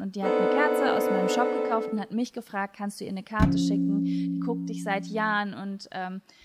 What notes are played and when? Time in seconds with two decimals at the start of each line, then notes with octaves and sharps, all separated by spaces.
0.23 B3 C4 D4 D#4 A4
3.40 F3 C#4